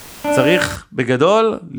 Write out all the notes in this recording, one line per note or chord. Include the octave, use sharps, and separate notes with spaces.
D4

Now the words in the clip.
צריך בגדול